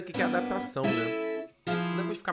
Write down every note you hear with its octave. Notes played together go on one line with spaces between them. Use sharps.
G2 A#3 B3 C#4 D4
C#4 E4 A4 E5
F3 E4 F4 G#4